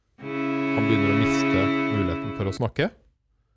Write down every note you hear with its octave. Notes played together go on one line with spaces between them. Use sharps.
C#3 E4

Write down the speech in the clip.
han begynner å miste muligheten for å snakke.